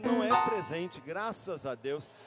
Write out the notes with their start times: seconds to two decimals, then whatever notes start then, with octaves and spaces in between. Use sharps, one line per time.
0.04 B3 C4
0.31 F#5 A5 A#5 C6 D#6